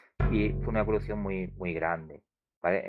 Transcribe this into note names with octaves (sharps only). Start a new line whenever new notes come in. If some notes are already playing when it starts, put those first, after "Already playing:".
F#1 G#2